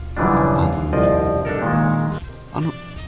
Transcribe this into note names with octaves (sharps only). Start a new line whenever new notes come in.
F#2 C#3 E3 F3 G3 D4
F5
C2 F3 D5 D#5
D4 D#4 A4 A#4
A#2 D#3 G#3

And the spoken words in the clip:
あのー、あの、